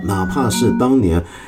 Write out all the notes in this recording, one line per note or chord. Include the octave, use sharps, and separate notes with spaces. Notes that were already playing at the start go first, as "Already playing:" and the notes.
Already playing: F#3
F#4
F#4
A#3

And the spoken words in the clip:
哪怕是当年，